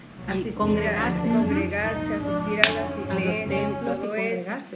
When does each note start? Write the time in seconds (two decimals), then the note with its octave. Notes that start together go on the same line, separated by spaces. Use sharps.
0.18 C2 A#2 F#3
0.58 E2 C3 E3 D4
0.99 D2 D3 F3
1.40 F2 C#3 F#3
1.81 C2 A#2 F3 D#4
2.21 G#2 F3 D4
2.62 F2 D3 F#3 C#4
3.03 G#2 F3
3.44 F2 C#3 F#3 C#4